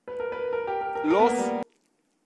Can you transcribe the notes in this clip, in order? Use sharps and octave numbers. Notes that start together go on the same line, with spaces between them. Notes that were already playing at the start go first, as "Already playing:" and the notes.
B4
A#4
B4
A#4
G4
A#4
A#4
A#4
B3
A#3
G3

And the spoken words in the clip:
Los